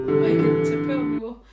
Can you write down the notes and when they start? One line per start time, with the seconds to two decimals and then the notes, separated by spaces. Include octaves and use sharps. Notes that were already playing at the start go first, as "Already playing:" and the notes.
Already playing: C3
0.08 D3
0.24 E3
0.39 D3